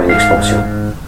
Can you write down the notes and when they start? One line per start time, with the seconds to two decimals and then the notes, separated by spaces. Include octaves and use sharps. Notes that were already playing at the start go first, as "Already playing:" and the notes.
Already playing: A3
0.08 G#2 F5
0.37 G#2
0.65 G#2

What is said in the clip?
une expansion.